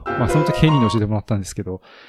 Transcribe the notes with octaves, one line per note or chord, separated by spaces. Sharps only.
F#1 F4 G4 E6
F4 B4 C5
D#5
A#5 C6 C#6 F7